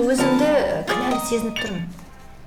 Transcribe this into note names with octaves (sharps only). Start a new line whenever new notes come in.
D3 F3 B3 A#4 A5
G3
F4 G#4 D5
D#5 A#5
A6 C#7 F7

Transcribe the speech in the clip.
өзімді кінәлі сезініп тұрмын.